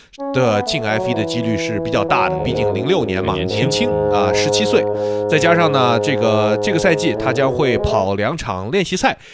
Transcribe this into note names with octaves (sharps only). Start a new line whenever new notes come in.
C#4
B3
A3
F#3
F#3
E3
F#3
G#2
F#2
G#2
F#2
E2
F#2
G#2
G#2
G#2
A2
C#3
B2
G#3
A3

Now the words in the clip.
的进 F 1的几率是比较大的，嗯毕竟零六年嘛，年轻啊，十七岁，再加上呢，这个这个赛季他将会跑两场练习赛，